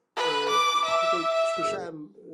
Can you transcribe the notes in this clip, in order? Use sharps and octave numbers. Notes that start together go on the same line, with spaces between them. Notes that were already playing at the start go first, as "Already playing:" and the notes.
B4
D6
E5
E5